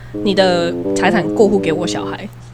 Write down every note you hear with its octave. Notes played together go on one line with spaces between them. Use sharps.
G#2
G2
F2
G2
F3
G#2
F2
G2
G#2
G2